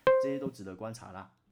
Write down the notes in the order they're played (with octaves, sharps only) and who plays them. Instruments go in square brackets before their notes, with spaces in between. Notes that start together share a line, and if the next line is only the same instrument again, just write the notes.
[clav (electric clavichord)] C5